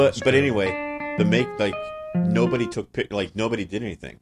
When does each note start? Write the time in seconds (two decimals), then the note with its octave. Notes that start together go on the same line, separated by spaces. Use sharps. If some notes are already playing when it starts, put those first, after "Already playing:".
0.22 C#5
0.66 D4
1.00 D4
1.18 F3
1.39 G#4
1.73 D#5
2.15 F3
2.47 F4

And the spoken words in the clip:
But but anyway, the make like nobody took like nobody did anything.